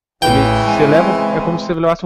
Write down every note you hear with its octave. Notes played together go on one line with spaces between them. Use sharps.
A1 C#3 E3 G5
G#3 C4 G#5